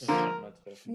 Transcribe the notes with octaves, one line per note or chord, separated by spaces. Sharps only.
D3 F3 A#3 A#4